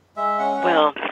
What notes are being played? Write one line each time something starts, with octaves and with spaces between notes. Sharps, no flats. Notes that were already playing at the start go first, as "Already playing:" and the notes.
G#3 E5
C#4 F#5
G#3 F#5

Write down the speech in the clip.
Well,